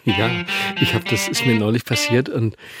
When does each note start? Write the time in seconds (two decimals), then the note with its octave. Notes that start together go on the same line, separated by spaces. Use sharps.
0.09 G3
0.20 F3
0.49 G3
0.77 F3
1.06 G3
1.35 A#3
1.93 D4